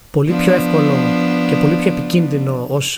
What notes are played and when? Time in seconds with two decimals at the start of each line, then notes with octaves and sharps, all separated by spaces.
0.29 F3 B3 D4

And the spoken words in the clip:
πολύ πιο εύκολο και πολύ πιο επικίνδυνο ως